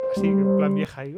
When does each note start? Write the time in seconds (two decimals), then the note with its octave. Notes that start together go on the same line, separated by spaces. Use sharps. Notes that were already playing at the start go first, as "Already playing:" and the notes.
Already playing: C5
0.16 G3
0.44 C5